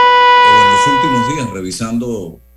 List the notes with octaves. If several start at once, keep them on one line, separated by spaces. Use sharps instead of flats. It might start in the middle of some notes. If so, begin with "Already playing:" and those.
Already playing: B4